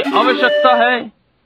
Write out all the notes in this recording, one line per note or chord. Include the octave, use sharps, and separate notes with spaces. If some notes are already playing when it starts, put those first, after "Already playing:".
C#4
G4
D4
G4
D5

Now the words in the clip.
आवश्यकता है?